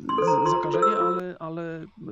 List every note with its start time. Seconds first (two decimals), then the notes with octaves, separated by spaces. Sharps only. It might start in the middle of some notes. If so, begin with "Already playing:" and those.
0.09 C6
0.18 A4 C5
0.27 A#5
0.45 F4 C6
0.74 A4 C5
0.82 E6
1.00 F4